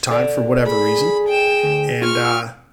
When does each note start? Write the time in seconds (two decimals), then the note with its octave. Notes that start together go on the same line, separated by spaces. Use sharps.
0.11 A4 D5
0.67 G#4 B5
1.28 G5 E7
1.63 D2
2.02 F4 C#6 F6